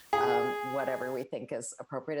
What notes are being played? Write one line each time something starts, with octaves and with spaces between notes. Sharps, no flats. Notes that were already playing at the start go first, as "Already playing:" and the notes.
G#4